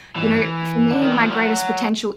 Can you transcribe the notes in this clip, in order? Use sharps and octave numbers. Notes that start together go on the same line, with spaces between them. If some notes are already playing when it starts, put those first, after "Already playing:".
E3
D3
D#3
E3
F3
F#3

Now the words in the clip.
Right. You know, for me, my greatest potential